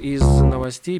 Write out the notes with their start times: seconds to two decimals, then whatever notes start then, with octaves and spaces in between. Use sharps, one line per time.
0.21 C#2